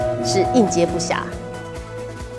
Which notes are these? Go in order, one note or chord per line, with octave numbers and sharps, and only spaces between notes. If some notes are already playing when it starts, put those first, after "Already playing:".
Already playing: A#2 D#5 F#5
A#2
F3
F3